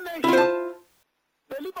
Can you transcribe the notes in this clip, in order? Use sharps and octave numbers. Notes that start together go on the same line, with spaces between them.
E4 F4 C5 A5